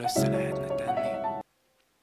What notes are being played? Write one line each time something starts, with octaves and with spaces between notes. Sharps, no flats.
F#5
C#2 C#3 F#3 C#4 E4 E5
C#5
C#5
C#5
F#5
E5
C#5
E5
A5